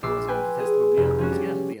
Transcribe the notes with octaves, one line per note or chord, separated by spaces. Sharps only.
A#1 C6 D6 E6 C7
B4 G5 G#5 C6
G#4
F1
F3 C#4 F#4
G3